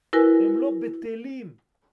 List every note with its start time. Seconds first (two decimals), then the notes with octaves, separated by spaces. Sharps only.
0.13 E4 F#4 A#4 B4 G#5